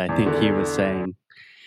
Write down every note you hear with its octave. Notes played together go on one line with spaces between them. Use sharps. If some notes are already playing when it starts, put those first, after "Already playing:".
E2
D3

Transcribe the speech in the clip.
I think he was saying